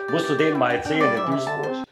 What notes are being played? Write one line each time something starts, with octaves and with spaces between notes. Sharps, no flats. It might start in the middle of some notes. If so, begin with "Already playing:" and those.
Already playing: G4
D5
D5
D5
E4 G5
D4
G5
D4 G5
C4
D5
G3
G3 E5
E3
E5
C3
D3 A5
D3
C4 C5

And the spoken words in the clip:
Musst du denen mal erzählen in Duisburg.